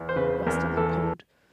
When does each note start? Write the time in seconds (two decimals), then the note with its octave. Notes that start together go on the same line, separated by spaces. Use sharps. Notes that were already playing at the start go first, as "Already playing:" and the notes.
Already playing: E2
0.09 C5
0.16 C#3 B4
0.47 E2 A#4
0.77 E3 A4